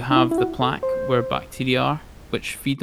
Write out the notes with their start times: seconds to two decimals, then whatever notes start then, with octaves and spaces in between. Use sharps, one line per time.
0.11 D4
0.16 E4
0.31 E4
0.38 F#4
0.61 A4
0.83 C5